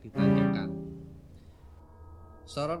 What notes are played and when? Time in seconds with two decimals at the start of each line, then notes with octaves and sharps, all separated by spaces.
0.16 E2 C#3 G3